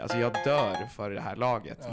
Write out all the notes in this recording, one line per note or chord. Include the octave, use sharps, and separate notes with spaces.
F3 F5
F3 G#5
F#3 A#5
G#5